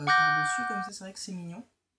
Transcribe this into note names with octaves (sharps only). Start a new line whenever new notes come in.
F#5 D6 F#6 G6 A#6